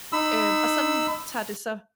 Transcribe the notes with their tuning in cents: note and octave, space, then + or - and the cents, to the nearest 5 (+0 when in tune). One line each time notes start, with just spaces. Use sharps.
D#4 -15 B5 +25 E6 +0